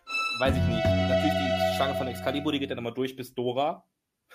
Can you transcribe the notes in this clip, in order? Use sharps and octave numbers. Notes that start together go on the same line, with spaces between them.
E6
F#1 F2 E5 F#5
F#2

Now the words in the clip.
weiß ich nicht. Natürlich, die Schlange von Excalibur, die geht dann immer durch bis Dora.